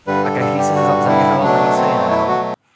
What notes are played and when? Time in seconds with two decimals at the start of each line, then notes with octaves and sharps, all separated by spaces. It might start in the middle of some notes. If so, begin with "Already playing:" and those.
0.07 G2 D3 G3 B4
0.24 A4
0.41 A4
0.59 G4
0.75 F#4
1.09 E4
1.43 B2 F#3 A3 D4
1.77 C4
2.11 E4
2.28 F#4